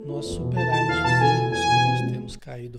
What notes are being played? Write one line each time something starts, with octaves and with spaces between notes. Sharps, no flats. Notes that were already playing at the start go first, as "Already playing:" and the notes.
Already playing: A3
E4
E2
B2
A3 A5
E4 A5
E2 F5
B2 A5
A3 G#5
E4
E2 G#5
B2
C3
G#3